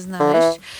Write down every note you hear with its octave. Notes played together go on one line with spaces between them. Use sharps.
D3
E3